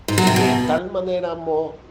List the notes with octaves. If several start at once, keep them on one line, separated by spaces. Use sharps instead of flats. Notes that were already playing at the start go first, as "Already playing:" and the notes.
G#2
F#3
C3
B2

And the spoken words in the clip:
de que de tal manera amó